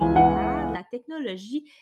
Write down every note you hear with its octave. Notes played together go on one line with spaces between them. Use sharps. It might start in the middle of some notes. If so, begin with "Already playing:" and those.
Already playing: C#2 E3 G#5
E3 F#5